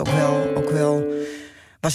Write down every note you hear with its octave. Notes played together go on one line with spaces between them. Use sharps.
D3 C4 C#4